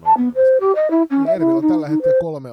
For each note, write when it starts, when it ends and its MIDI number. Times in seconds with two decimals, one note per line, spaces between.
0.06 0.16 81
0.17 0.28 59
0.35 0.60 72
0.60 0.72 67
0.75 0.90 75
0.91 1.03 64
1.10 1.26 61
1.26 1.37 76
1.38 1.58 64
1.61 1.78 63
1.88 2.02 63
2.02 2.21 72